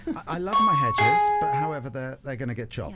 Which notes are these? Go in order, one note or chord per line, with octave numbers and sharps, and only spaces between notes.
C#6
G#4